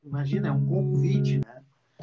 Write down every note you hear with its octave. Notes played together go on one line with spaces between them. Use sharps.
C#3
G#3
C#3
F#4
C#3
G#3